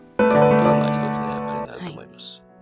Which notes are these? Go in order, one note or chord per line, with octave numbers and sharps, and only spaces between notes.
A3 B4
D3 D5
B4
A3
D3 D5